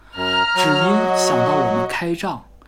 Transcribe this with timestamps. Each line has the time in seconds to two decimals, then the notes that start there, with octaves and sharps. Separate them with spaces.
0.16 F#2 A#5 F6
0.56 F#3
0.88 F#4 D#5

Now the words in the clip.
只因想到我们开仗，